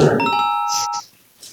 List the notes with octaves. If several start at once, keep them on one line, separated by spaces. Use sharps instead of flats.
A#5
E6
G#5
E6